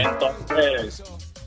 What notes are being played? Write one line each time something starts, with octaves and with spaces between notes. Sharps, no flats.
A#3 C#4 G#4 B4 C5 E5
D4 D#4 A4 A#4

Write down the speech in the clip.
Entonces